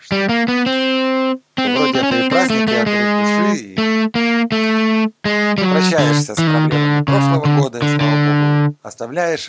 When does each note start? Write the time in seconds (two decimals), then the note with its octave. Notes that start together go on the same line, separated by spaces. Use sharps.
0.12 G3
0.29 A#3
0.48 B3
0.66 C4
1.58 C4
1.67 B3
1.76 C4
1.95 C4
2.03 C#4
2.12 C4
2.31 C4
2.50 A3
2.68 A3
2.86 G#3
3.78 A3
4.15 A#3
4.52 A3
5.25 G#3
5.58 G3
5.62 F#3
5.99 D3
6.38 E3
6.47 D#3
6.72 D3
7.08 C#3
7.45 D3
7.82 D3
8.01 D3